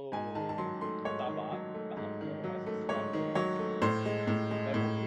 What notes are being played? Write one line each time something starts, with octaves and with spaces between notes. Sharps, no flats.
G#2 G#5
D#3 A5
A5
F#3 C6
A3 C6
G#2 C#5
D#3
F#3
A3
G#2
D#3
F#3
A3
G#2 C#5
D#3
F#3 C#5
A3
A2 C5
G#3
A2
G#3
A2